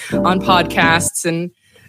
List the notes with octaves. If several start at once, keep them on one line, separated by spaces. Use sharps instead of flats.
C2 A#2 G3 D4
C2 A#2 G3 D4
G1 G2 D3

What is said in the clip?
on podcasts and